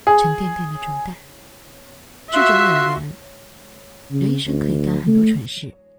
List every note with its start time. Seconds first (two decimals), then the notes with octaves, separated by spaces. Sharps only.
0.07 G#4
2.34 F4 F#4 E5 C6 F#6
4.11 C#3
4.46 D2
5.07 A3